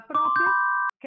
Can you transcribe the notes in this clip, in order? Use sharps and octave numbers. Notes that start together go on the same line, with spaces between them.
D6
C6
G6
B5